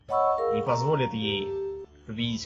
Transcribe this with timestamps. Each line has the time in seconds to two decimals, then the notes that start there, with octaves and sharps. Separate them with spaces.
0.09 C#5 D#5 F#5 B5 C#6 E6
0.38 G#4 A#4 F5
0.67 A#5
1.22 G4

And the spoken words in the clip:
не позволит ей победить